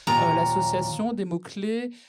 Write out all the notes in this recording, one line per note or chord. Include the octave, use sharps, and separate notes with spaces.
D#2 A#2 A#5